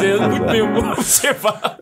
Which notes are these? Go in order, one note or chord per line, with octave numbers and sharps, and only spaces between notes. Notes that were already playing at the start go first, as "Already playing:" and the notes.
Already playing: A#2 G#3 C#4 F#4
A#2 G#3 C#4 F#4
A#2 G#3 C#4 F#4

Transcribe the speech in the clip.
É muito Exato. bem observado.